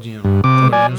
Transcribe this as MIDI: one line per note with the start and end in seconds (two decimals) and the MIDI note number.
0.24 0.41 43
0.44 0.68 48
0.44 0.68 86
0.73 0.87 74
0.73 0.87 80